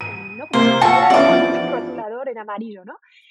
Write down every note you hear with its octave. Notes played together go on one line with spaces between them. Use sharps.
D#7
C3 A#3 C5
F4 F#4 A5 C#6 E6
G2 E3 B3 C#4 D5 D6
F3